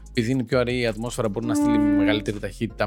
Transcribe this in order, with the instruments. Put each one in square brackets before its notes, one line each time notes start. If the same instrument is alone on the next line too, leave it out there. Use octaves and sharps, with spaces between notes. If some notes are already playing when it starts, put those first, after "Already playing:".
[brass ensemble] D4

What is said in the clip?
επειδή είναι πιο αραιή η ατμόσφαιρα μπορεί να στείλει με μεγαλύτερη ταχύτητα